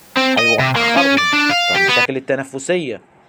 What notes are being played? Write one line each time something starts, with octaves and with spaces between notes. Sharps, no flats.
C4
D#5
C3
A#3
C#4
D5
D4
F5
G4
B3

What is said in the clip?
هيأخرهم طب مشاكل التنفسية